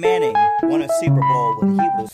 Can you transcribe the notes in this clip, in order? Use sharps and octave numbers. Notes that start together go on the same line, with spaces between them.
A4
G#5
E4
E5
C#3
B5
G3
G5